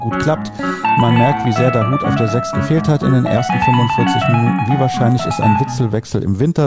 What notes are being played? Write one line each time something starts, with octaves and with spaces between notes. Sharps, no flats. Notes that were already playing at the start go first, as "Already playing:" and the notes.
Already playing: G#5
F#3 C#4
G#2
F#3 C#4
A2 A5
B5
E3 B3
A5
A2 F#5
F#5
E3 B3 E5
E5
F#2 D5
D5
C#3 G#3 C#4 F#5
E5
F#2 E5
C#3 G#3 C#4
G#2
F#3 B3
G#2 E5
F#5
F#3 B3 G#5
A5
C#3 B5
A5
F#3 C#4
F#5
C#3 E5
G#5
F#3 C#4
G#5
E2 F#5
B2 G#3
E2 E5
G#5
B2 G#3 A5
G#5
B2